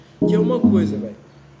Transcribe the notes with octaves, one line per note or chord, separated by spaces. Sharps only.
F3 G#3 D#4 G#4
G#2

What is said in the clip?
Que é uma coisa, velho.